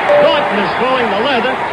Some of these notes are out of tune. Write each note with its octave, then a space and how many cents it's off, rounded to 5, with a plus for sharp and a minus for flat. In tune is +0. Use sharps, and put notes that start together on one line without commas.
D5 -10